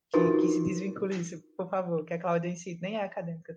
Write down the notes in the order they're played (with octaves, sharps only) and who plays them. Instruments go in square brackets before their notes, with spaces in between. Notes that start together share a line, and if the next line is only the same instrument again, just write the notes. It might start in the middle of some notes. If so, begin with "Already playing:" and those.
[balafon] D4 D#4 F4 F#4 A#4 B4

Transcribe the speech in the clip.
que, que se desvincule isso, por favor, que a Cláudia em si nem é acadêmica